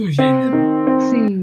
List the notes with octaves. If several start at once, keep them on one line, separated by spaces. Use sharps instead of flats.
C4
D#3
C4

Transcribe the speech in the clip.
um gênero. Sim,